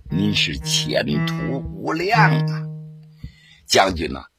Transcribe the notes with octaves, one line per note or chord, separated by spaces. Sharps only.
D#3
D#3
E3
D#3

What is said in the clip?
您是前途无量啊，将军呐！